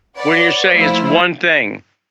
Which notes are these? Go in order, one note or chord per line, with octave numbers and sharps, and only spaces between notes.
B4 C#5 D5 F#5
F3 A3 A#3 E4 F4 C5